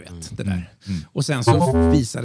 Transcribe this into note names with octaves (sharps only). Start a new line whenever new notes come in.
A#2
G2
F3
C3
E2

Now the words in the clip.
vet, mm. det där. Mm. mm. Och sen så visade